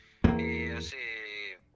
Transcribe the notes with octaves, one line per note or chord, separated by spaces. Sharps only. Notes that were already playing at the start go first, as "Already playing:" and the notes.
E2 A#3